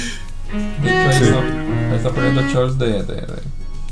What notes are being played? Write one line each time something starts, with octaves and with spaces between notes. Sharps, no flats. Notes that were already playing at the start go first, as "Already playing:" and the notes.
G#3
F#4
D#3
A#2
C#4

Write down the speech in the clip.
De hecho, ahí, Sí. está, ahí está poniendo Charles de, de, de-